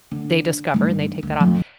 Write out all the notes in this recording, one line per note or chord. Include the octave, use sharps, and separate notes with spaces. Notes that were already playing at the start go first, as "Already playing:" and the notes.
D3
G2 D#3
D2
F2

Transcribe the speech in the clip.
they discover and they take that off.